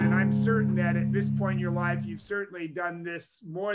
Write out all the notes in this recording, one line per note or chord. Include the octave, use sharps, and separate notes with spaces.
G#2 C#3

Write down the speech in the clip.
And i'm certain that at this point in your life you've certainly done this more